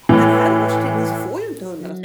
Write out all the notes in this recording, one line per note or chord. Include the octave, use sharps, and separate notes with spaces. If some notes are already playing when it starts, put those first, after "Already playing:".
A2 E3